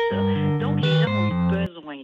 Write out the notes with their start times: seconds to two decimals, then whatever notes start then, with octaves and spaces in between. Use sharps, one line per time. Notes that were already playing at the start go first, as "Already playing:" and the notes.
Already playing: A#4
0.11 G2
0.36 D3
0.60 G2
0.83 D#3 B4
1.07 G#2 C5
1.31 F2